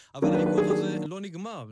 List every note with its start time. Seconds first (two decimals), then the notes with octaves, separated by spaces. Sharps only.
0.22 D#3 F#3 A#3 D4
0.34 B4
0.46 B4
0.58 G#4
0.70 G#4